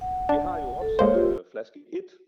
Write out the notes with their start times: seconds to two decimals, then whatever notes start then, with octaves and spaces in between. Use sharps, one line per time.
0.01 F#5
0.29 D4
0.81 A4
0.99 G#3 A#3 C5 C#5
1.14 F4 G4